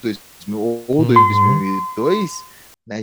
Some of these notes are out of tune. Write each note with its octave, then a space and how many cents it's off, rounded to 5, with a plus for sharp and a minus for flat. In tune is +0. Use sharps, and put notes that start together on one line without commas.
C6 -30